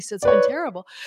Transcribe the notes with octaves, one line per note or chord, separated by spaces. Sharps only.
B4 C#5 D5